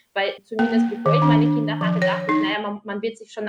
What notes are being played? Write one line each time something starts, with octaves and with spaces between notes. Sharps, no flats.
A#3
D#3
D4
F3
C#5
D#4